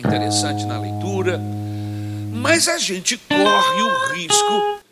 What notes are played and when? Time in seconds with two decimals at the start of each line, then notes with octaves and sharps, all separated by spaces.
0.05 C#2 G#2
3.31 D4
3.46 C5
4.30 G#4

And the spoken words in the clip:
interessante na leitura. Mas a gente corre o risco